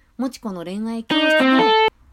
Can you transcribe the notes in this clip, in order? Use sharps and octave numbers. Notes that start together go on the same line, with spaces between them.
D#4
C4
A4